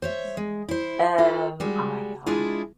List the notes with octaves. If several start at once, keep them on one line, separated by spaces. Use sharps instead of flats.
C5 C#5 E5
G#3
E4 C5
F4 A4 C5
G3 G#3 F#4
G#3 D4 E4 F4 G#4